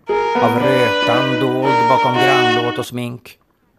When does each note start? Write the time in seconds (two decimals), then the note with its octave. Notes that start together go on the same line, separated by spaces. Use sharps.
0.09 G#4 A#4
0.35 B3
0.61 D4 B4
1.02 D4
1.12 D#4
1.64 D4 A#4
2.15 D#4 F#4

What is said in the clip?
Av rötan dold bakom grannlåt och smink.